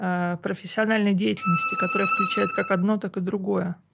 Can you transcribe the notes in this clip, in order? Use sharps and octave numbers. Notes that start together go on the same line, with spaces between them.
E6